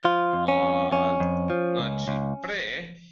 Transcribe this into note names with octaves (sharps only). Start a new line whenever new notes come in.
F3 F4
F2
C#4
F2
F2 C#4
F2
F3
C#2
C#2